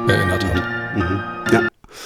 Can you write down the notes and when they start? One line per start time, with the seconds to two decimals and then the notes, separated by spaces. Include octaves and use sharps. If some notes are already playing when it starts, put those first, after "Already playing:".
Already playing: A#2 F3 D6
0.09 G6 A#6
0.55 F6 A6
1.00 D#6 G6
1.46 A2 F3 F6 A6